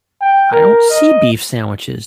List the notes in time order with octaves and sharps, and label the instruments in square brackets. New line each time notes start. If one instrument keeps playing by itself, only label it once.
[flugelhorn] G5
A#4
D#5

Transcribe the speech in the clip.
I don't see beef sandwiches.